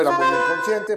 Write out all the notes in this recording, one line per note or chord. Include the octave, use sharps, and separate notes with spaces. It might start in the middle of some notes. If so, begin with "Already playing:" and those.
F4
C5
B4